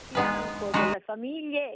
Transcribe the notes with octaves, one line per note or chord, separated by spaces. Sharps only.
G#3 B3 D#4 G#4 B4
G#3 D#4 F#4 B4